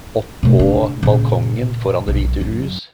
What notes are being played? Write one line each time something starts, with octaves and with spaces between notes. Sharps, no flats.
B2 A3
C#3 D4
A#2 C#3
B1
F#2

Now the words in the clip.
opp på balkongen foran Det hvite hus.